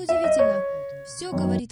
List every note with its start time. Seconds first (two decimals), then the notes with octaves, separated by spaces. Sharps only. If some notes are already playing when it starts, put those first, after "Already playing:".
0.09 E5
0.24 D#5
0.39 C#5
1.32 F#2 D#3 F#3